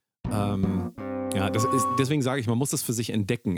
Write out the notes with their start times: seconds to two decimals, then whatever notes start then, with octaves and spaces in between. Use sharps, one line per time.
0.24 A#1 C3 B3
0.63 F3 A#3 B3
0.98 G2 C4
1.56 C#6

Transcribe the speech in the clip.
ähm, ja, das ist, deswegen sage ich, man muss das für sich entdecken.